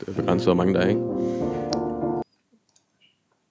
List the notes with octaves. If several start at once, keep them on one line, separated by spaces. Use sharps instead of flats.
A#2 G3 C4 F4
A#2 G3 C4 F4
A#2 G3 C4 F4
A#2 G3 C4 F4
D2 D3 A#3 D4 F4
D2 D3 A#3 D4 F4
D3 A#3 D4 F4